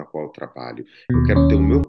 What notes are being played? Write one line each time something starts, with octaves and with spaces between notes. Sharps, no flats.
D#2 B2
D#2 C#4